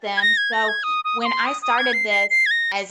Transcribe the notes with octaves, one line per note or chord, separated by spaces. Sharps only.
G#6
A#6
G#6
A#6
G#6
D#6
D#6
D#6
C6
D#6
D#6
G#6
C7
C7
C7
G#6
A#6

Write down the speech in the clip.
them. So when I started this, as